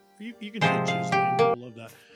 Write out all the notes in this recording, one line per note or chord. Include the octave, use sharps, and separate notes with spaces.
C3 F3 G#3 C5
F5
G4
A#3